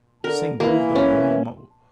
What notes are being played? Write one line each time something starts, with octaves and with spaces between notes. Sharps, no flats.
D3 A#4
E3 A#3
C#4